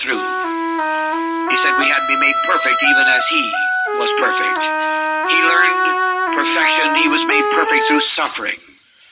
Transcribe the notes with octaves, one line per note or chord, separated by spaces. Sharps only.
F#4
E4
D#4
E4
F#4
E5
F#5
E5
F#5
G#4
F#4
D#4
F#4
E4
D#4
E4
G#4
A4